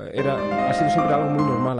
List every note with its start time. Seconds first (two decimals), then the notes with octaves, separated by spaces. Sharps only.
0.17 G3 C5
0.38 G#2 D5
0.51 F5
0.57 C4 D#5
0.77 G#2 F5
0.98 C4 D6
1.18 C4
1.38 G#2 C6